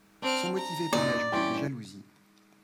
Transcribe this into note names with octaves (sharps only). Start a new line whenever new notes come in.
C4 D4 F6
A#5
F#2 A#2 D#4 D5
G2 E3 C#4 G4 G5 C6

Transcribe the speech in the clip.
sont motivées par la jalousie,